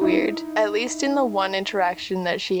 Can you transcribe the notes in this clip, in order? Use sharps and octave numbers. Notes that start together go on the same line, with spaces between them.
D#4 E4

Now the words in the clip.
weird, at least in the one interaction that she